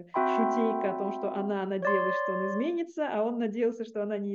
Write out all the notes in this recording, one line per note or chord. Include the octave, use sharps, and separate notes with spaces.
C4 F#4 E5 G5 B5 C6
C#5 D5 C6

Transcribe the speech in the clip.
шутейка о том, что она надеялась, что он изменится, а он надеялся, что она не